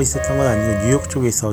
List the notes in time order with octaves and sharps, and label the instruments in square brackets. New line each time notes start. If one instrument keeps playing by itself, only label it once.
[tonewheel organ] F2 C5 [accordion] C#5 D#5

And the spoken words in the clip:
있었던 건 아니고 뉴욕 쪽에서